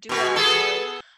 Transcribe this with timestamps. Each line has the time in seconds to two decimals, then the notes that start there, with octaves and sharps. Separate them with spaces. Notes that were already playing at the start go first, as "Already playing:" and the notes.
0.09 B2 F#4
0.36 B3 G#4 A4